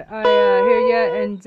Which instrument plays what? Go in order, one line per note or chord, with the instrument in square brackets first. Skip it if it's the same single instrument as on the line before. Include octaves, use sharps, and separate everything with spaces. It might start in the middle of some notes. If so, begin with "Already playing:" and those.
[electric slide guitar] B4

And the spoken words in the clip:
I uh, hear ya and